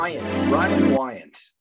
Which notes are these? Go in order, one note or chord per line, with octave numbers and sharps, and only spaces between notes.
F#2 G#3 C4 D4 E4